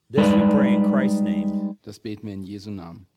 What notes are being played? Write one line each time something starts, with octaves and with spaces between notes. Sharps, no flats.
G3 G#3 D#4 B4 D5